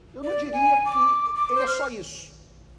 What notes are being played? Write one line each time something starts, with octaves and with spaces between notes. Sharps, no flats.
D5
G#5
D6
D6
C5
F6